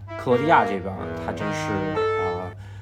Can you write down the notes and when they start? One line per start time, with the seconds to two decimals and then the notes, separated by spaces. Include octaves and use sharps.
0.08 E4
0.30 A#3
0.95 E2
1.38 D#3
1.94 A4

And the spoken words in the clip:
克罗地亚这边，他真是啊，